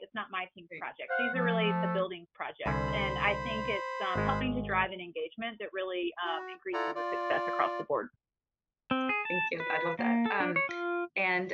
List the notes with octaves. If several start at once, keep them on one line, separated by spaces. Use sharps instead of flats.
C5 F5 F#5
F3 A3
C2 D3 C5 G#5 B5
G#1 G#3
F#4
E4 F4 A4 D5 F#5 A#5
F4 D5
C4
G#4
A5
B4
A#3
A4
D4
C#5
F4